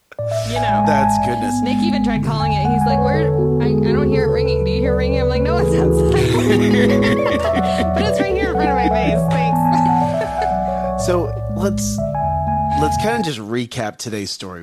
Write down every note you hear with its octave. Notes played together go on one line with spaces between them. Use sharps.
A2 D5
E5
A1
G#5
G#3 G#5
A5
A1
G#5
G#2
B3
G#3
G#1
D3
E2 G#5
G#3 F#5
G#5
E2 C#5
B4
D3 A4
B3 F#4
G#3 G#4
D2 F#4
C#3 A4
B4
D2
B4
F#3
D2 D5
C#3 B4
B4
A3 B4
A4
E3 G#4
E4
D2 F#4
G#4
A2 F#4
E4
B3 F#4
G#4
G#3
B4
A1
C#5
B2 C#5
D5
E2 D5
E5
F#3 F#5
E2 D5
B2 B4
C#2 A4
F#3 F#5
G#5
C#2 F#5
E5
E3 D5
C#5
G#2 G#5
G#5
B3 A5
G#5
G#2 A5
F#5
B2 D5
E5
B1 G#5
F#5
F#3 D5
C#5
B1
C#5
A2 D5
A1
G#3
A1
D3 E5
G#5
E2
A3 G#5
E2 G#5
B2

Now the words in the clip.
you know. That's goodness. Nick even tried calling it. He's like, "Where? I, I don't hear it ringing. Do you hear ringing?" I'm like, "No, it's silent, but it's right here in front of my face. Thanks." So let's let's kind of just recap today's story.